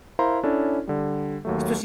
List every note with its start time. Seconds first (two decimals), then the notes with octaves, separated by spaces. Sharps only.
0.19 E4 A#4 C5 F5 A#5 C6
0.43 C#4 D4 E4 A4 C#5
0.87 D3 G3
1.45 D#2 F#3 A3